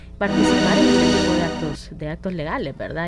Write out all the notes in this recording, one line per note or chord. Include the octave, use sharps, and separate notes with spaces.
E2 G3 B3 D#4 A#5 F#6